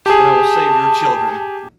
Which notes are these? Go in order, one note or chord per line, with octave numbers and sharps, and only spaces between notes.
G4 G#4 A5